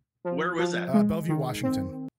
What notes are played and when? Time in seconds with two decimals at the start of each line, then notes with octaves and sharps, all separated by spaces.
0.25 F3
0.59 F3
0.94 G#3
1.29 D#3
1.63 C4